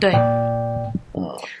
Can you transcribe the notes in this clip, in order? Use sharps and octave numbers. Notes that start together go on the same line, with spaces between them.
A#2 D5 G5